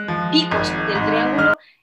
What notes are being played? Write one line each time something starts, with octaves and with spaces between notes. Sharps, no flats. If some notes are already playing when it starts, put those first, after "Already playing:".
Already playing: G#3 F#6
F3
G#1
G#2
G#3 F6